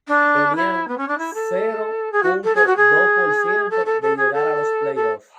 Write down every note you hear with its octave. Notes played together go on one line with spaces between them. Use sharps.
D4
E4
B3
C#4
D4
E4
A4
G#4
F#4
A4
G#4
F#4
G#4
A4
A4
A4
G#4
A4
A4